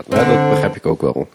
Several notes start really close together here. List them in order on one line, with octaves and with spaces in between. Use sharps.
C4 D3 D4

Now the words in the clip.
Nou, dat begrijp ik ook wel.